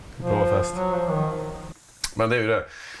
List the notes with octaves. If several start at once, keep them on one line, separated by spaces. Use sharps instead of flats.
F3
F#3
F3
D#3